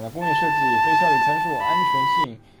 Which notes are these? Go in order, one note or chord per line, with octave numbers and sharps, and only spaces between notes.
A5
B5